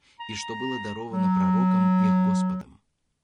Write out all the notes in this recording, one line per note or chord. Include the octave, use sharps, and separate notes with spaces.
A#5
F#3